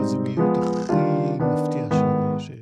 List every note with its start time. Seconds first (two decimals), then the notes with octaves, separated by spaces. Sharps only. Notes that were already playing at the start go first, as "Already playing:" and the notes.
Already playing: G#2 G3 C4 D#4
0.37 F3 G#3 B3
0.89 D#3 G3 D4 F4
1.39 D#3 B3 D4
1.91 G#2 D#3 B3